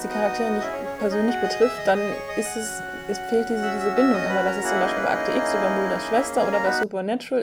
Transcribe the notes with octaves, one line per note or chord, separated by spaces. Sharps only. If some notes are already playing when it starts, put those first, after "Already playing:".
Already playing: B3 D#4 F#4
D#5 D#6
C#4 E4 G#4 E5
C#4 C#5
C#4 C#5
C#4 C#5
D#4 D#5
F#4 F#5
D#5 D#6
E5 E6
D#5 D#6
D#5 D#6
C#5 C#6
D#5 D#6
F#5 F#6
C#4 F#4
E5 E6
E5 E6
E5 E6
D#5 D#6
B4 B5
A#4 A#5
A#3 C#4 E4 F#4 G#4 F#5
E5
D#4 D#5
B4
D#4 D#5
E4 E5
G#4 G#5
A#4 A#5
B3 D#4 F#4 B4 B5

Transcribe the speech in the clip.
die Charaktere nicht persönlich betrifft, dann ist es, es fehlt diese, diese Bindung. Aber das ist zum Beispiel bei Akte X über Mulders Schwester oder bei Supernatural